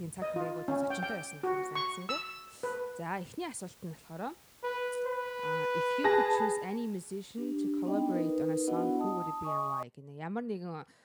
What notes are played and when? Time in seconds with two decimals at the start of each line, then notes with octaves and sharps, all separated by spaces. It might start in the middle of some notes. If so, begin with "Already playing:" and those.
0.22 D#5
0.36 F4
0.68 C#4
0.90 G5
1.03 G5
1.43 F#4
1.75 C#6
2.09 E6
2.63 B4
4.64 B4
5.07 B4
6.04 G#4 A5 A#6
7.38 D4 G4
7.85 B3 C4 D4 D#4 D#5 G5
8.11 D#4 A#4 B4
8.67 B3 D4 E4 F#4 D#5 F#5
8.99 A5 D#6
9.43 D#5 G#5 C#6 D#6